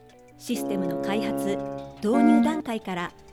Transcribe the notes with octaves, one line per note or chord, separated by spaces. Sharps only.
C#2 C#3
F#3 A#3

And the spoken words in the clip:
システムの開発導入段階から